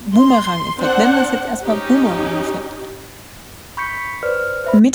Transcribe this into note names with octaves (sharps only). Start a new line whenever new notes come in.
C6
C4 D4 C5 F#5
C#4 D#4 G4
B5 C#6 G6 B6 C#7
B4 C5 D5 F6
C5 E5 B5